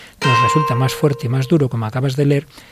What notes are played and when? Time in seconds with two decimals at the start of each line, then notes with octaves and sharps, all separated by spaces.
0.22 A#4 C5